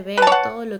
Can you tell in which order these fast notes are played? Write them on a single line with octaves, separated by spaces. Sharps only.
B4 A5 C#5 F#5